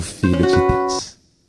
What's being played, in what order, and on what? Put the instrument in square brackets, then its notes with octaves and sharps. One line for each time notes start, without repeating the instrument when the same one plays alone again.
[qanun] C5
C#4
F#4
B4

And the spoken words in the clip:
Filho de Deus.